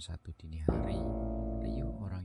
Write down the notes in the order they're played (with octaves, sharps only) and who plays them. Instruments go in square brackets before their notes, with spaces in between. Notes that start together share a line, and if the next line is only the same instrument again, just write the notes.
[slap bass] A1 A#2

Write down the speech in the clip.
satu dini hari. Riuh orang